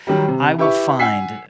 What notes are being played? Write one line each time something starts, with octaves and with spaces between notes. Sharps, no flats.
D#3 F#3 G3
C3
E4 G4 B4 E5 C#6
F#5 G#5 E6 B6 C7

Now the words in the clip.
I will find